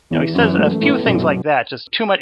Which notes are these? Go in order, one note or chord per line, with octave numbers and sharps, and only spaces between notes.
E2 E3
F#2 E3
A3
A2 B3
F#2 B2